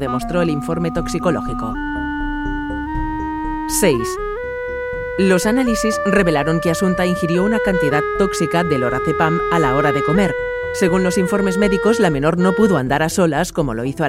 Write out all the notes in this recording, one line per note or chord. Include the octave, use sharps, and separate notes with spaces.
B3
A#3
B3
B3
B3
D4
D#4
F4
F#4
G#4
B4
D5
D5
B4
B4
B4
G#4
B4
A#4
A#4